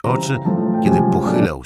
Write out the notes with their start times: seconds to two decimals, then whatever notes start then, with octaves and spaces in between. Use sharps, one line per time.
0.04 C#3 E3 G3 C4 A#5
0.45 A2 F3 A3 C4 A5
0.74 G5
0.85 C3 F3 G#3 C#4 G#5
1.26 B2 F#3 A3 D4